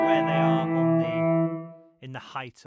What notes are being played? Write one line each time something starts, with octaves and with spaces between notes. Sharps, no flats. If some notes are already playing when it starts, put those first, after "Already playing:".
Already playing: A3 E4 G4
E3
E3
E3